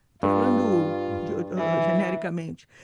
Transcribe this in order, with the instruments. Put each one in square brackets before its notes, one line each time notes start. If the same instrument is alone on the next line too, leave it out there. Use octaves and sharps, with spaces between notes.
[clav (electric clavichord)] G2 [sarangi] F4
[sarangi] E3